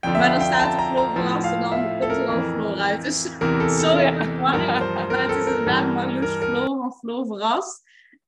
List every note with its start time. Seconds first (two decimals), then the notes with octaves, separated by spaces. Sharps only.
0.03 F2 D3 F3 G5
0.15 E5
0.22 F5
0.41 G5
0.53 A#5
0.60 A5
0.79 A#5
0.97 A#5
1.16 A2 F3
1.44 F5
1.72 E5
2.02 A4
2.10 A#4
2.29 F2 E3
3.41 E2 C3 E3 A#4
3.60 A4
3.79 A4
4.53 G2 F3 A#4
4.81 C5
5.10 A#4
5.29 A4
5.47 A#4
5.66 G2 E3
6.22 A#4
6.42 A#4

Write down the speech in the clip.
Maar dan staat er Floor verrast en dan komt er gewoon Floor uit. Dus sorry ja. Maar het is inderdaad Marloes Floor van Floor verrast.